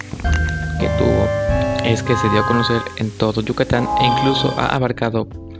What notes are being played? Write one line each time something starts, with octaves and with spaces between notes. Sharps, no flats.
A1 D#2 F5 G6
G#2 G3 C6 D6
C3 C#5 E5 G#5
G#4 C5
A2 G#3
C3 D6 G6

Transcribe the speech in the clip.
que tuvo es que se dio a conocer en todo Yucatán e incluso ha abarcado